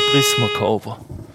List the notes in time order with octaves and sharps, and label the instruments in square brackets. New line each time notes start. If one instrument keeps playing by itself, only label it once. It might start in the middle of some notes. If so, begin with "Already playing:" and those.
Already playing: [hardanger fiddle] G#4